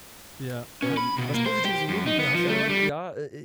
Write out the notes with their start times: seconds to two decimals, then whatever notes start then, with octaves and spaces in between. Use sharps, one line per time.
0.82 C#4
0.97 B5
1.18 B2
1.34 A#3
1.46 C5
1.65 G4
1.89 F#2
2.06 D#4
2.19 B3
2.35 F3
2.48 A3
2.69 G3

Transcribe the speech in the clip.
Ja. ähm, was Positives im Juli. Ja, hast du ähm, ja, äh,